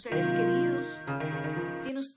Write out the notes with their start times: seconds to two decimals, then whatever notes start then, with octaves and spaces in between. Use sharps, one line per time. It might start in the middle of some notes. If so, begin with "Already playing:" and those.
0.11 C3 D#3 F#3 A#3 F4
1.07 C#3
1.20 D#3
1.32 C#3
1.44 D#3
1.56 F3